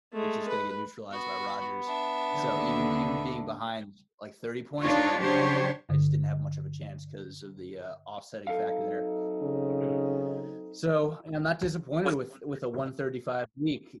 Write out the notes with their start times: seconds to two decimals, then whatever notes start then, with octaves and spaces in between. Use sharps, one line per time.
0.13 G#3 A3
0.48 B4
1.12 B3 F#4
1.87 D4 E5
2.34 D#2 D3
4.81 D4 D#4 F4 C#5
5.19 C#3 F#3 D4 G4 C5 C#5
5.89 G2 D3
8.47 F#3 C4 D#4 A4 E5 F5
9.42 C#3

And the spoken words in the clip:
it's just going to get neutralized by Rodgers. Yeah. So even even being behind like 30 points, I was like, I just didn't have much of a chance because of the uh, offsetting factor there. So I'm not disappointed with with a 135 week.